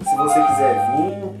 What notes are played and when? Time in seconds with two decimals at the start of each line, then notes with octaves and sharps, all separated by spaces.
0.06 G5
0.18 D#6
0.29 F5
0.41 G5